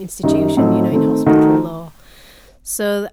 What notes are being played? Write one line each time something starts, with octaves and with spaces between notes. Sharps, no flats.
F#2 D#3 G3 D#4
A2 F#3 C4 D#4 A4
D#3 A3 C4
D#3 A3 D#4 F#4